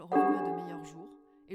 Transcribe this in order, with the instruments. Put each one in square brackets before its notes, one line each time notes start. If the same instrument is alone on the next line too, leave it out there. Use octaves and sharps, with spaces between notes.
[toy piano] D4 G4 A4 F#5